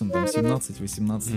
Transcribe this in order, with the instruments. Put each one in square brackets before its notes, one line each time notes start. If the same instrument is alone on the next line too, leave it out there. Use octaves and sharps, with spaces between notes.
[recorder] F4 [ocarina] C#5
[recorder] D#4 [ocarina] C5
[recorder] D#4 [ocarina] A#4
[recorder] D#4